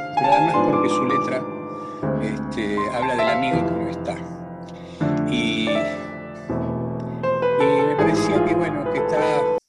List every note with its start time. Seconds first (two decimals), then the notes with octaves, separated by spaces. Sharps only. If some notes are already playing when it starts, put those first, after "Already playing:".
Already playing: D3 F5
0.17 G#5
0.24 A5
0.32 G#5
0.54 G#2 F3 B3 D4 C6
0.73 D6
0.91 D6
1.09 D6
2.02 D2 D3 G#3 C4
2.77 C6
3.02 A5
3.19 E5
3.27 F5
3.51 F1 F2 E3
5.00 F2 D3 A3 D4
5.67 D5
5.75 E5
6.49 E1 E2 B2 A3 C4
7.23 C5
7.42 B4
7.60 A4
7.79 A4
7.98 A1 G#2 E3 G#4
8.17 G#4
8.35 F4
8.86 B4
8.97 A4
9.17 A4
9.22 B4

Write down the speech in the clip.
pero además porque su letra este, habla del amigo que no está. Y, y me parecía que, bueno, que, está,